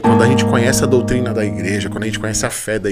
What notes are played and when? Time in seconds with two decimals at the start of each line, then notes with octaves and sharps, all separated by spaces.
0.04 G#2 A#3 G5 A5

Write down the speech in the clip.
Quando a gente conhece a doutrina da igreja, quando a gente conhece a fé da